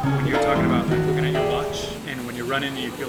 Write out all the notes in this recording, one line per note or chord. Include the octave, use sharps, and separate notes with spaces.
C#3 C#4
C#4 D#4 A4 D5 F5 A#5
E2 G#2 G3 E4 C6
D#3 F#4
G4 G#4 D5 E5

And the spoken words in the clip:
when you're talking about like looking at your watch and when you're running you feel